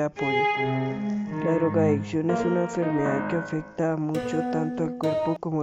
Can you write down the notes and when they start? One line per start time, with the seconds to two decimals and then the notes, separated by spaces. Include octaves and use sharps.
0.18 G#4
0.59 C3
0.92 G#3
1.27 D#3
1.68 G#2
2.29 A#3
2.82 D#4
3.05 G#1
4.15 B3
5.03 D#4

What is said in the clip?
apoyo. La drogadicción es una enfermedad que afecta mucho tanto al cuerpo como